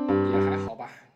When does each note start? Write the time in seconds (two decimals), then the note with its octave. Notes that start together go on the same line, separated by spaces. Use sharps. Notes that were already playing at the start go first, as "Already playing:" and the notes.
Already playing: C4 D4
0.08 G2
0.33 G2